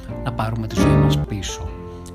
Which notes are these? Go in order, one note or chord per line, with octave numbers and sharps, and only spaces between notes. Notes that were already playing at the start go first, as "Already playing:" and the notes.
D2 G3 C#4 D#4